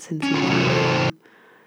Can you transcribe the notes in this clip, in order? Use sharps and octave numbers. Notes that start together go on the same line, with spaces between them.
C#4
F4
C3 F#3 A3 D#4 F#4
F4 A4
F#4 A#4
A4 C5